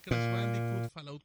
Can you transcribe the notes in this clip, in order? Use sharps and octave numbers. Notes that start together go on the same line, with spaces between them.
A#2